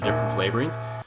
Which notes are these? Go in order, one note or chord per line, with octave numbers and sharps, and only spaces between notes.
A#1 D#2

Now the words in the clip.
different flavorings.